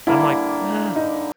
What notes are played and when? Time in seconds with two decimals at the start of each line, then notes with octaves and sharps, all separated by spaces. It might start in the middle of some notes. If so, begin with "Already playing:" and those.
0.07 D3 G3 A#3 E4
0.96 D#4